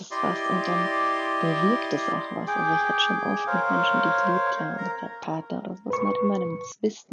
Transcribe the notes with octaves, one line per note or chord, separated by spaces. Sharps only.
E4 G4 D5 D#5 C6
G#4 G5 D6
A#4 C5 C#5 F5
A#4 A#5
B4 C#6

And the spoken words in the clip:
es was und dann bewirkt es auch was. Also ich hatte schon oft mit Menschen, die ich lieb, klar, mit seinem Partner oder sowas, man hat immer einen Zwist